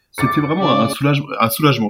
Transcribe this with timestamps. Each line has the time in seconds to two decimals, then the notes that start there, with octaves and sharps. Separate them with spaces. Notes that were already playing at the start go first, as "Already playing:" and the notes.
0.18 D6 A6 C#7
0.60 C#3 D5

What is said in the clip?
C'était vraiment un, soulagement, un soulagement.